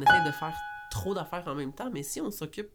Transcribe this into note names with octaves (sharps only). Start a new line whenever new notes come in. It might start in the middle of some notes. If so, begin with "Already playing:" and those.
G#5 F#6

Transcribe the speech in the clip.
essaye de faire trop d'affaires en même temps. Mais si on s'occupe